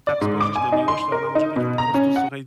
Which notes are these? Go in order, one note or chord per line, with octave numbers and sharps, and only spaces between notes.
D5
G#2
D6
G#5
D#4
C6
A#4
D#4
B2
A#5
C#4
F#5